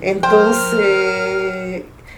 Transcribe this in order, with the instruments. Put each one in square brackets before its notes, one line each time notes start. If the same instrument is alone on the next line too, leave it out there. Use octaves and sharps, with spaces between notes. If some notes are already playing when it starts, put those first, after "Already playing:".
[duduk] A#4 [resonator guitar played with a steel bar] C5 [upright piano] G5 [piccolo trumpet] F6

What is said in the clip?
Entonces,